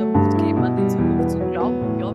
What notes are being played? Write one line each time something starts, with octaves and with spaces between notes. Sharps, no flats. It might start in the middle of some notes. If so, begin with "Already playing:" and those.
Already playing: F#3 A3
G2
E4
B2
G3
E2
B3
F#3
B3
A2